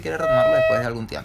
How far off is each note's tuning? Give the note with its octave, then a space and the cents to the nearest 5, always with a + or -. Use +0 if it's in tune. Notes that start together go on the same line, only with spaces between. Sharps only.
E5 -45